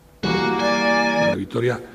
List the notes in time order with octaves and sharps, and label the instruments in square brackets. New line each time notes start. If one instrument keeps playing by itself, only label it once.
[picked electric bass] E3 G3 [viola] A#3 D6 [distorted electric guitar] F#4
[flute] D5 [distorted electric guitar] G#5